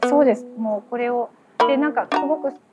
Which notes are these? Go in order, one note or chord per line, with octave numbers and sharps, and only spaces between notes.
B3
D#3 A#3 B5
D4 F#4 A#5